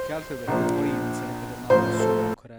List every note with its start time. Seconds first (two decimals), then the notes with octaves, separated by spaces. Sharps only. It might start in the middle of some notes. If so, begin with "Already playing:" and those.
Already playing: C5
0.48 A#1 A#2 F3
1.70 A1 A2 F3 C5
2.00 A4